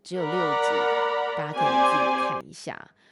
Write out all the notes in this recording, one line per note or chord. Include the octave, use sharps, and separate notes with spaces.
A#4 D5 F#5 A#5 B5
C4 G4 C5 D5 G#5